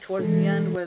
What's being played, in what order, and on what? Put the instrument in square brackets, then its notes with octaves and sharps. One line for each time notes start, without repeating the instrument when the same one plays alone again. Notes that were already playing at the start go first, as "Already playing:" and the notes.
[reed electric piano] B2 A3 D4 A4 [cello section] E3 G#3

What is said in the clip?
towards the end where